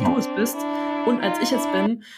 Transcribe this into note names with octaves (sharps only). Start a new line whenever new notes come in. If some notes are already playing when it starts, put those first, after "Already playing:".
Already playing: C4 D4
D4 E4
D#4 F4
D4 E4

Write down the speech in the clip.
genau. du es bist und als ich es bin.